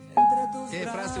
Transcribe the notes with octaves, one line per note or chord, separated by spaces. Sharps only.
G#5